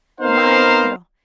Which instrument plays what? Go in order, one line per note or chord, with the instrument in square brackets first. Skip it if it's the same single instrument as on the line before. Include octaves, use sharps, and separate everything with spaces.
[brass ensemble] B3 C4 D#4 A#4 C5 F5